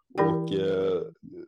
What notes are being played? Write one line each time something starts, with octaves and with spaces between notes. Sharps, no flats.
E3 E4 G4 A#4 D5 G5